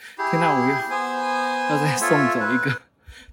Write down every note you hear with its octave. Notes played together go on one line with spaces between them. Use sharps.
E4 G4 G#4
B3 C5 G#5
F4 A4 C#5 E5
B4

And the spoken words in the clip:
天哪，我又要再送走一个。